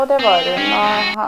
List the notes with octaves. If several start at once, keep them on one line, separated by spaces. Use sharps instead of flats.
C4
C#4
C3 D#4
F#4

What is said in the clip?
og det var hun. Og